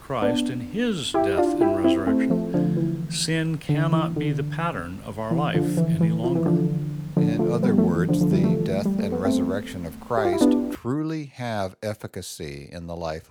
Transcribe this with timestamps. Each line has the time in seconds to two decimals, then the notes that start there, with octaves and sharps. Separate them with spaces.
0.22 B3 D4
1.14 E4 G4
1.37 D4 F4
1.61 E4 G4
1.84 C4 E4
2.07 A3 C4
2.30 F3 A3
2.54 D3 F3
2.77 E3
3.69 D3
3.92 E3
4.16 D3
5.31 E3
5.54 D3 F3
5.77 E3
6.01 E3
6.24 F3
6.35 E3
6.46 D3 F3
7.17 D3 F3
7.39 F3 A3
7.63 G3 B3
7.78 F3 A3
7.94 E3
8.09 D3 F3
8.21 D3 F3
8.32 E3 G3
8.44 F3 A3
8.85 G3
8.99 A3
9.12 B3
9.25 A3 C4
10.17 G4
10.25 F4
10.33 E4
10.41 B3 D4